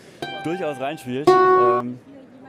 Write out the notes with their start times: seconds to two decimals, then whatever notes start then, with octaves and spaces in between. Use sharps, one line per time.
0.22 G5
1.27 F#4